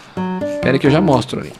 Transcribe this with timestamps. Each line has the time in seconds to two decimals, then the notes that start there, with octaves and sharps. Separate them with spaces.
0.17 F#3
0.41 D4
0.62 F3
0.85 D#2